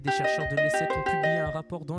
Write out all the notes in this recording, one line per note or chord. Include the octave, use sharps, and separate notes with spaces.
G4
D#5
D#5
D#5
G4
C5
G4
D#5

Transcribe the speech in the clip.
des chercheurs de l'ESSET ont publié un rapport dans